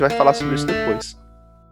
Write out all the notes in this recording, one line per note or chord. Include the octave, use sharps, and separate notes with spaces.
A#3
D3
A3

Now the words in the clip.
vai falar sobre isso depois.